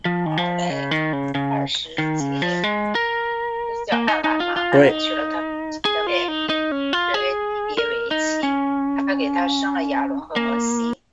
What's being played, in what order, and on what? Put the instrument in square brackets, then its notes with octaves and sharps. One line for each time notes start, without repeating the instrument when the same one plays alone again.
[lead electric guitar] F3
D#3
F3
C#3
D#3
C#3
C#3
D#3
C#3
F3
G#3
A#4
A#3
D#4
D#4
F4
F4
D#4
G#4
F4
D#4
D#4
C#4
F4
G#4
A#4
D#4
C#4
A#3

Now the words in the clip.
好嘞，二十节，这是叫暗兰吗？对，娶了他的妹妹，约别为妻，他给他生了亚伦和摩西。